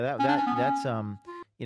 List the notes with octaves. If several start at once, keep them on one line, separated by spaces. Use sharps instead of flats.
C#4
D4
C#4
B3
C#4
F4